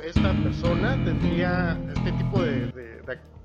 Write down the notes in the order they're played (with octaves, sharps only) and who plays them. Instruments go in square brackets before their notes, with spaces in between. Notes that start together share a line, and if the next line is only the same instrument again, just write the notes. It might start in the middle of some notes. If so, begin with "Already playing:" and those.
[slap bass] D#2 G#2 D3 D#3
E1 A1 D2
D#1 F3 C4
E1
A#2 C#3 C4